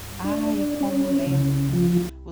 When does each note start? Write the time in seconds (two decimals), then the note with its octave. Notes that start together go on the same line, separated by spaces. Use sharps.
0.24 D4
0.81 C#4
1.26 C#3
1.73 F3